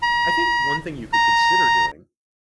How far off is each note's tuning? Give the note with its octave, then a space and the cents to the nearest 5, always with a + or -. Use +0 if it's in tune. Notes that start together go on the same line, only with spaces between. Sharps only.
A#5 +40
A#5 +0